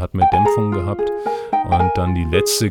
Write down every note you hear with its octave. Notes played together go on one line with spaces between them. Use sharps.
G5
G#5
G#4 A#5
F4
G#4
A#4 G#5
D#4 G5
G5
A#4 G#5
F4
G#4